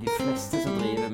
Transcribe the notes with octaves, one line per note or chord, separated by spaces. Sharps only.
A#4
C4
G2
E4
G3
G#3
A4